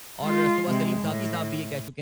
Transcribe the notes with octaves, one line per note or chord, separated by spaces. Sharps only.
G#3 F4
C3 G#3
A2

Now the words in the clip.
और सुबह सलीम साफी साहब भी ये कह चुके